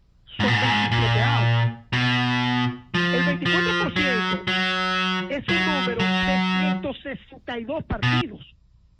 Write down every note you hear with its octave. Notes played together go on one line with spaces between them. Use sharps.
G#2
A#2
G#2
A#2
G#2
A#2
B2
F3
F3
F#3
F#3
F#3
F#3
B2